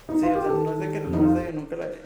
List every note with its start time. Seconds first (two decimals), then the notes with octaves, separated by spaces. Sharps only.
0.09 D#4
0.23 F4
0.35 G4
0.49 D#3 A4
0.78 G3
1.06 F2
1.13 D#4
1.24 F4